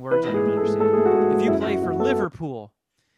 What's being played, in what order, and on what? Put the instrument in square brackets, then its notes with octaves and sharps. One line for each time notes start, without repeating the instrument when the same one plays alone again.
[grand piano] E3 B4
G#2
G#4
A3
A4
G#2
A3 A4
A3 G#4
F#4
G#2 G#4
G#2
F#2 E4
F#2 F#4
F#2 F#4
B3 A4